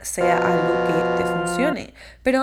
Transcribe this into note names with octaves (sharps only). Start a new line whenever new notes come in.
B2 F3 F4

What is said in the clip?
sea algo que te funcione. Pero